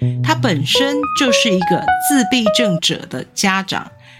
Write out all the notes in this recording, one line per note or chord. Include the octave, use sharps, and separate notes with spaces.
B2
B4
D#6
C#5
G#5
F#5
D#5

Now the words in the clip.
他本身就是一个自闭症者的家长，